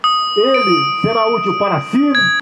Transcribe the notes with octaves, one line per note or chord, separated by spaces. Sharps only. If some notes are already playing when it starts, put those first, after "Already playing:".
D#6
D7
G#6